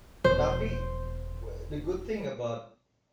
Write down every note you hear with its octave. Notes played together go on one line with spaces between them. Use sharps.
E1 B2 F3 C5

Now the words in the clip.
tapi the good thing about